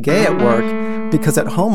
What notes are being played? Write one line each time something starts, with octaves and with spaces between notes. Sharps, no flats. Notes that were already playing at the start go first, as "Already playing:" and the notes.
D3
E3
F#3
G#3
A3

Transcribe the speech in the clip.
gay at work because at home